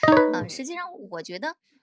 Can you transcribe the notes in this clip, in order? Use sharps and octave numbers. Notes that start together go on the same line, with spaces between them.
D#4 B4 C#5 D#5